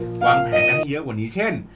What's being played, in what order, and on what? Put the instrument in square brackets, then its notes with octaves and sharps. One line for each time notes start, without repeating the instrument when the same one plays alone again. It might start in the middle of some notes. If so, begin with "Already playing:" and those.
Already playing: [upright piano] A#2 F3 A#3 F4 A#4
[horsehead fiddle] F5
D#5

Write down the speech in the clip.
วางแผนกันให้เยอะกว่านี้เช่น